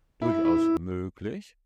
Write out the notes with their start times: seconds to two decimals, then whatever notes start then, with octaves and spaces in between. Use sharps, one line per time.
0.22 E4
0.45 E4